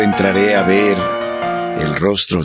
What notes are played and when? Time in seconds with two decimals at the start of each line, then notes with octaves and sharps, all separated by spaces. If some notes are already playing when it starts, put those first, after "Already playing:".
Already playing: A#2 D#5 F5 F#5
0.13 A#3 G#5
0.34 F#5
0.55 A#2 F5
0.78 D5
0.99 A#2 D5
1.21 D#5
1.42 F3 F5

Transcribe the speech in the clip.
entraré a ver el rostro